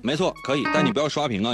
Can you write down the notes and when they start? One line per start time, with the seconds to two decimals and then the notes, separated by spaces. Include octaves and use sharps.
0.36 C#6
0.65 D4 D#4
0.77 F#3